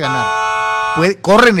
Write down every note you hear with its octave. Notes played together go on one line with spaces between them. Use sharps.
A4 E5 F#5 C#6 D#6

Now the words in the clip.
ganar, corren